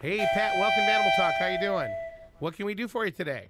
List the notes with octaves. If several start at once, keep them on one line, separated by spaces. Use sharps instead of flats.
E5 G5